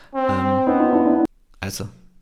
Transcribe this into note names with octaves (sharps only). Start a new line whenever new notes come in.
C4
B3 C#4 D#4
D#4 F4
D4 E4
D4 E4